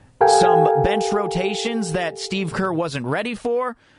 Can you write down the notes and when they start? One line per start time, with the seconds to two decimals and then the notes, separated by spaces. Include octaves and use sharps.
0.21 G4 A4 A#4 F5 G5 G#5